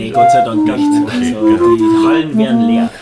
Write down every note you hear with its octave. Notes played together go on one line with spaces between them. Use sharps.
F5
D#4
D4
B3
E4
F4
E4
A3
A#3